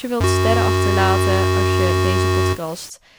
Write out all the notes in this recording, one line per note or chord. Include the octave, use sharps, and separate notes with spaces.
F#2 F#4